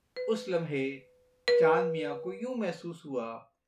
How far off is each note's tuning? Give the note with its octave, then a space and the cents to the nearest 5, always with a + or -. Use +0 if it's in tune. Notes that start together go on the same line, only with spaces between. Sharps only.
B4 +30
B4 -35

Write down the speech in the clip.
اس لمحے چاند میاں کو یوں محسوس ہوا